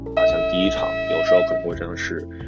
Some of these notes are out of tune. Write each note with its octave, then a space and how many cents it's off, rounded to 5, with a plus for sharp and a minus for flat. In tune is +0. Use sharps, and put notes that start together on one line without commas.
E5 -35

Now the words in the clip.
啊，像第一场；有时候可能会真的是